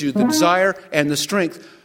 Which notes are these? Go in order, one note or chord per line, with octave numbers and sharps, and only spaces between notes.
G#3
B3
D#4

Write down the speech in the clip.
you the desire and the strength